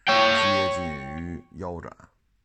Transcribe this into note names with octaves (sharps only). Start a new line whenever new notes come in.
C#5 G5